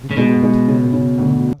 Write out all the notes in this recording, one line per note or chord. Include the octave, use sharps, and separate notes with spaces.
C#3
B2 G#3
G#3
C#3
C#3
D2